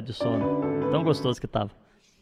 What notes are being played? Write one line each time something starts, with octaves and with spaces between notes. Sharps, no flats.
F#2 D5
D3 B4
G#1 A4
B4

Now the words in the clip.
de sono. Tão gostoso que estava.